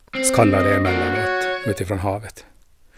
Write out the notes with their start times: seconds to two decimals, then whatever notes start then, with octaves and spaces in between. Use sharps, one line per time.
0.15 C4
0.52 D#5
0.86 A#3 D4 F#4
1.16 C#5